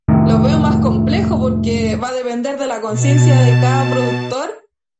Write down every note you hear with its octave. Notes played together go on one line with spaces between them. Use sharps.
F1 A2 D#3
B2 A5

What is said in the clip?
lo veo más complejo porque va a depender de la conciencia de cada productor